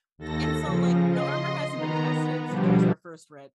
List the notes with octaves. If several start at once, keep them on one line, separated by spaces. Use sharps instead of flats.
D#2 A4 A#6
C#3 F3
D#5 C6
D#3 B3 A#5
B3
B2 D3 F3 G3